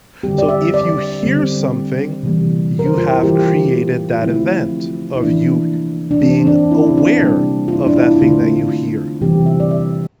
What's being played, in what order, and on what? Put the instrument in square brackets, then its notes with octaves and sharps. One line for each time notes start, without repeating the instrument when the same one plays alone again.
[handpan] D3 G3 C4 G4
D5
E5
D5
D3 G3 C4
C3 E3 G3 A#3
A#4
C5
F4
E4
E3 G3 A#3 G4
F4
F4
D3 F3 A3 C4 E4
E4
C3 E3 A#3 D4
D4
E3 A#3 C4
D4
E4
C4
D4
C3 G3 A#3
F4
E4
D4
E4
E4
D3 A3 C4 F4
C3 E3 G3 C4 G4
E5
D5
E5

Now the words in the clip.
So if you hear something, you have created that event of you being aware of that thing that you hear.